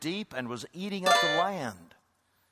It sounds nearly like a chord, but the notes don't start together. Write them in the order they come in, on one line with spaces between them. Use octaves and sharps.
D5 F5 B4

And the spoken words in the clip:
deep and was eating up the land.